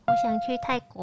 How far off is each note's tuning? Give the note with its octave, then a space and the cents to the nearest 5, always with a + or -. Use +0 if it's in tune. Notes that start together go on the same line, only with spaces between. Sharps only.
F5 -5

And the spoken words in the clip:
我想去泰国。